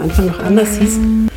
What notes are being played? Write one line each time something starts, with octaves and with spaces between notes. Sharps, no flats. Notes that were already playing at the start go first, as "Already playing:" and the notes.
F3
F3
A3
G#3
A3